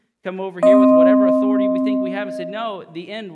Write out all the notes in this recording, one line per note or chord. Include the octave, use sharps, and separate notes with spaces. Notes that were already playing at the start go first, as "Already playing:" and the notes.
C4 D#5